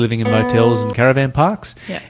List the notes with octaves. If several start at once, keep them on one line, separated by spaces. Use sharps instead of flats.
B3